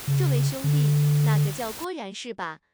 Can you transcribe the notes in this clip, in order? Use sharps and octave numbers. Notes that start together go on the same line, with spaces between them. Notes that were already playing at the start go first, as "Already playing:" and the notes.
C#3
D3